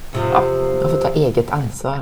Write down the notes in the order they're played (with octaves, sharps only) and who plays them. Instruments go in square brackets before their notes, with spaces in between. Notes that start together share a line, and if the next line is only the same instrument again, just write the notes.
[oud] E2 C3 F3